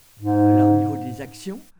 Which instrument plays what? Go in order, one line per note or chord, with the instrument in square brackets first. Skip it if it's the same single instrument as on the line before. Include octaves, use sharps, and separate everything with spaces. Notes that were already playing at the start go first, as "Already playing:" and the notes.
[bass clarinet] G#2